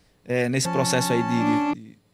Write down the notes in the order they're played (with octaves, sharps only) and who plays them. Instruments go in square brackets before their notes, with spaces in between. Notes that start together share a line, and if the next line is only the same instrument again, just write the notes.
[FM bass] F3 [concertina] C#4 A5
[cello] D4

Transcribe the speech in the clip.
é, nesse processo aí de, de, de,